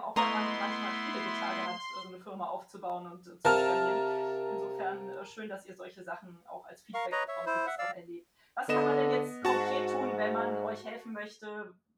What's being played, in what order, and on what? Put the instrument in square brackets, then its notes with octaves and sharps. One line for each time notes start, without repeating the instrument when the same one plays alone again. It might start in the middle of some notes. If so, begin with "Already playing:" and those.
[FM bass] A3 [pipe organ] B3 E4 [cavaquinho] D#5 A#5 C#6 [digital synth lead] C6
[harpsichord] C3 F5 [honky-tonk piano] A#4 A5 F6
[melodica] A#4 F5 C#6
B4 C#5 D#5 A#5
C#5 E5
E4 C5
E5 F#5
D5 F5 E6
[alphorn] D3 [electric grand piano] B3 D#5 E7
[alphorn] G#2 [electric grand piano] F#4 A5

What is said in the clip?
auch wenn man manchmal schwierige Tage hat, so eine Firma aufzubauen und äh, zu skalieren. Insofern äh, schön, dass ihr solche Sachen auch als Feedback bekommt und das auch erlebt. Was kann man denn jetzt konkret tun, wenn man euch helfen möchte,